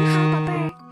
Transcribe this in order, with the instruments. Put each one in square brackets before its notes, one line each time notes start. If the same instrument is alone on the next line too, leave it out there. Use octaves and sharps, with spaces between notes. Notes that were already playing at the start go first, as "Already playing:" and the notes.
Already playing: [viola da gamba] D#3